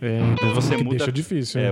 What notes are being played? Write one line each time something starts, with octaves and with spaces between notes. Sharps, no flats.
F2 A#2
B4
B2 D#3
A#4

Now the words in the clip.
É, então, Mas você o que muda, deixa difícil, É, né?